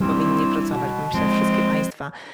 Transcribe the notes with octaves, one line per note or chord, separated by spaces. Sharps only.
E3 G3 C4 D4
B2
F3 G#3 C4